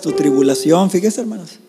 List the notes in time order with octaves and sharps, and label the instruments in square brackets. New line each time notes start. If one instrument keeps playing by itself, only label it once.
[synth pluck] G4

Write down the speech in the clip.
tu tribulación, fíjese, hermanos,